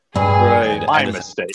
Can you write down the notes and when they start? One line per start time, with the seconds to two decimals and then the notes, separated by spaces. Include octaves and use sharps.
0.15 G2 G#4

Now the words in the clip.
Right. And- My and- mistake.